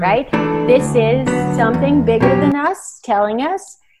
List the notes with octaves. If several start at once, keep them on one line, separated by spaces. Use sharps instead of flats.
E3 A3 D4 A4
D2
D3 F#3 B3
E2
B2 F#3 C#4 G4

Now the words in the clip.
right? This is something bigger than us telling us